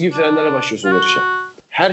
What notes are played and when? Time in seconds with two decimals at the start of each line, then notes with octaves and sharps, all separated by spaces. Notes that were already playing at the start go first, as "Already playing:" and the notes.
0.13 D4
0.85 F4
0.92 F#4